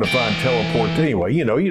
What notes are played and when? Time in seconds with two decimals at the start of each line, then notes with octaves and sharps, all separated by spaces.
0.03 E3 G5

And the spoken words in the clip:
to find teleport anyway. You know, you